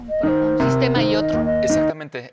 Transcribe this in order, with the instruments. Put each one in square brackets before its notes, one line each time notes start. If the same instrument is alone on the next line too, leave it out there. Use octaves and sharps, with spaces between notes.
[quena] D#5
[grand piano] D#3 [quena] C5 D#5
[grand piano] C3 [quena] A#4
[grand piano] D#3 [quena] C5
[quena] D#5
[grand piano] D#2
[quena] D#5
[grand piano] D#3